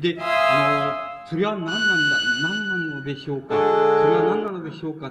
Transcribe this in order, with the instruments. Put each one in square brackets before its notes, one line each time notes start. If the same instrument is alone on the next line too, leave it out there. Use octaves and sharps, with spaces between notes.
[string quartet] E5 F5 G#5 C6 D#6 E6
[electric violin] F#6
[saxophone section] D3 G#3 F#4 A4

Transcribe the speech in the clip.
で、あの、それは何なんだ、何なのでしょうか？それは何なのでしょうか？